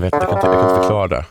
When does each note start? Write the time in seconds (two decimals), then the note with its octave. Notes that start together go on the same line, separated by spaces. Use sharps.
0.13 D3
0.20 F#3
0.28 F2
0.35 G3
0.43 F#2